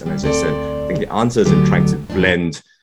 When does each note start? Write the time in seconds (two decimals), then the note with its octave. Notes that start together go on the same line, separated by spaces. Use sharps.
0.06 G3
0.22 D2 C4 A4 D5
1.45 D2 D3 F#3 B3 G4 A#5
2.10 E2 A#2 F3 D4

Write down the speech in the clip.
And as I said, I think the answer is in trying to blend